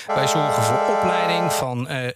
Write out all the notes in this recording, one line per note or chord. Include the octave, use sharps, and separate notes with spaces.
G#3 A4 D5 E5 F5 G5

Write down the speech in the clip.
Wij zorgen voor opleiding van